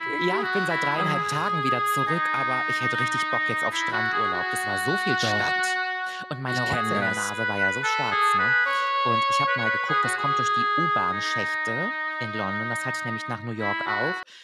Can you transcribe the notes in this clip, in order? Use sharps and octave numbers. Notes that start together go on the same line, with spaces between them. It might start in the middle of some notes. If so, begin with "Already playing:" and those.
Already playing: E4
G#4
F#4
E4
G#4
D#4
E4
F#4
G#4
F#4
F#4
G#4
B4
A4
G#4
B4
C#5
B4
C#5
B4
G#4
F#4
G#4
D#4
E4
F#4